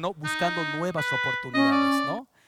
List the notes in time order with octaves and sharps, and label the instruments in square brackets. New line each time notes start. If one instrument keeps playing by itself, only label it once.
[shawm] D#4
B4
[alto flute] C#4 [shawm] D#5
[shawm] D5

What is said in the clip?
No, buscando nuevas oportunidades, ¿no?